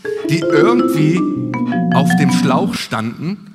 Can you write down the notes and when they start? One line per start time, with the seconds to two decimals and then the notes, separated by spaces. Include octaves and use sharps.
0.04 G#4 A4
0.24 E4
0.42 F4 C5
0.50 E4
0.57 B3 F4
0.79 C4 E4
0.99 G3
1.16 D4 D#4
1.35 B2
1.53 A#3 B3
1.72 F3 F#3
1.92 B2 F3
2.10 B2 F#3
2.28 B3 C#4
2.48 A#3